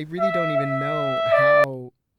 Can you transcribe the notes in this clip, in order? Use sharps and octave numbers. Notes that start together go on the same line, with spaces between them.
E5
E5
D5